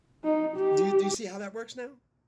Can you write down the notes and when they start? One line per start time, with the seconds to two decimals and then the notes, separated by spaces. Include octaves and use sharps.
0.24 D#4
0.57 G4